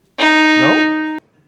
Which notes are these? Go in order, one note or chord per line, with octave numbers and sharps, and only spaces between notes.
D#4